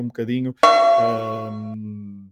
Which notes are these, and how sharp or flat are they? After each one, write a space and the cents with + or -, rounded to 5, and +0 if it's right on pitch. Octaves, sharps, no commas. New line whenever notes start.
F#3 +0 E5 +45 C#6 +0